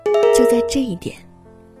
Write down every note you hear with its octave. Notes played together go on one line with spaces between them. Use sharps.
G#4
E5
A#4